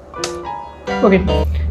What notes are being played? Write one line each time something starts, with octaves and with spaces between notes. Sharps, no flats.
F3 B4 D6
G#5 A#5 B5
G3 B4 F5 F#5 B6
D3 E3 D#4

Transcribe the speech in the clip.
ओके